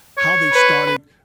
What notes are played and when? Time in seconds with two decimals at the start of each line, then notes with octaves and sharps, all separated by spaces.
0.17 C#5
0.53 B4